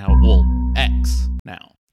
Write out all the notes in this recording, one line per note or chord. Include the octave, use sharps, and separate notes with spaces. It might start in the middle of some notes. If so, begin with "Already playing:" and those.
B1